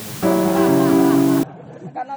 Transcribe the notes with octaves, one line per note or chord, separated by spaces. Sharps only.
F#3 E4 G4
F#3
E4 G4
C#3
C#3 E4 G4
C#3